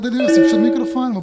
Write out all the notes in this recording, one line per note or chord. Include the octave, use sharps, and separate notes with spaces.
D5
E4
C#5